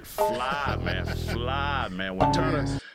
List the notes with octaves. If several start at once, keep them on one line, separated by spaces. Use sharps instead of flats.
G#3 A5
E1
G#1 C#3 D4 F#5 A5